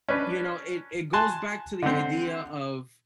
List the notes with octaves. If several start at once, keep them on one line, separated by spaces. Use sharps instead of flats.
C#4 D4 B4
G#5 A5 C6 F#6
D3 C4